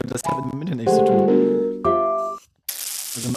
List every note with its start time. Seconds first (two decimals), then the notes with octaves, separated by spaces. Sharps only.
0.23 E5 G#5 B5
0.87 D3 G#3 A3 G4 C5 F#5
1.09 G3 F4
1.28 B3 D4 F#4 A#4
1.85 F4 G4 C5 E5 D6